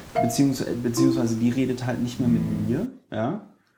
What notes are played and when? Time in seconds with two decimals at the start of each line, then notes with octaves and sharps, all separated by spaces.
0.15 A#4 E5 F5
0.97 E4
2.16 E2 A2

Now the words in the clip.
Beziehungsweise, beziehungsweise die redet halt nicht mehr mit mir, ja,